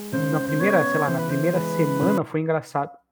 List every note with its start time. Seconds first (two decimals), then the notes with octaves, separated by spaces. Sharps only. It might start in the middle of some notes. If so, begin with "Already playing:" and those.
Already playing: G#3
0.12 C#3 C5
0.48 C5
0.60 B3 C#5
1.07 E3 C5
1.18 B4
1.30 C5
1.54 G#3 B4
2.02 C#3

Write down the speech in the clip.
na primeira, sei lá, na primeira semana foi engraçado,